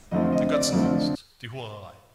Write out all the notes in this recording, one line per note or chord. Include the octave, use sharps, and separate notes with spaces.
F2 D3 F3 A3 C4 D#5
D#5
D5
F2 D3 F3 A3 C4